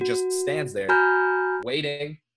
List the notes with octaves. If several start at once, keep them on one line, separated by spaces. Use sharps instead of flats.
F#4
F#4 G#5 A#5 B5 F6 G6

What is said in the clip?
just stands there, waiting,